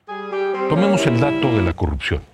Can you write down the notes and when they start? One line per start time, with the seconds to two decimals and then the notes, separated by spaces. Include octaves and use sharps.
0.09 G3 G#4
0.31 G3 G4
0.53 G3 C4
0.75 A#3 C#4
0.96 C3 E4
1.18 G3
1.41 A#3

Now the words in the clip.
tomemos el dato de la corrupción.